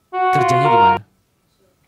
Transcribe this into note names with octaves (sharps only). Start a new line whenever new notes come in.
F#4
F4
A#4